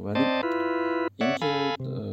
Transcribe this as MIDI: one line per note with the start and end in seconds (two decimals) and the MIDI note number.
0.15 0.41 60
0.15 0.41 72
0.15 0.41 74
0.15 0.41 75
0.15 0.41 81
0.43 1.07 64
0.43 1.07 65
0.43 1.07 71
1.21 1.37 73
1.21 1.37 74
1.21 1.37 76
1.21 1.37 78
1.41 1.75 69
1.41 1.75 77
1.41 1.75 80
1.41 1.75 83
1.80 1.99 48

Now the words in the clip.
ولی اینکه